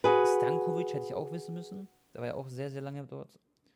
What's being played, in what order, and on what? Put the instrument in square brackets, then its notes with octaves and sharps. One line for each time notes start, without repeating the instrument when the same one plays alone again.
[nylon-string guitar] F#4 G#4 B4